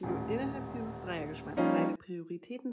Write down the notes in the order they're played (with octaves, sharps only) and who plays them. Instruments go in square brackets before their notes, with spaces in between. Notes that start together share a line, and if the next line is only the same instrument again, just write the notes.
[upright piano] D#1 A1
F3 G3 A#3 C#4 D#4 F4